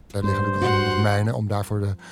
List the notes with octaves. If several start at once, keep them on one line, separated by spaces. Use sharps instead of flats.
G2 C5
F#4 F#5 C6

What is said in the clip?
Daar liggen natuurlijk allemaal nog mijnen om daarvoor de,